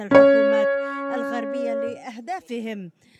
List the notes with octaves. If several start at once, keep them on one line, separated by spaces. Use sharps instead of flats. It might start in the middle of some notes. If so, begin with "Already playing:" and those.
C#4 C#5